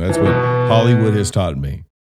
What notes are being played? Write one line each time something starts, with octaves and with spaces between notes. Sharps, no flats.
E3
B2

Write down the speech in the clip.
That's what Hollywood has taught me.